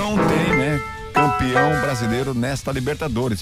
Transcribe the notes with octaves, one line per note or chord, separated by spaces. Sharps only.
G2 C3 D#3 E3 G#3
A4 C7
G#4 F#5 B5 E6 E7
B4 F#5 D6 G6 A#6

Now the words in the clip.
Não tem, né? Campeão brasileiro nesta Libertadores.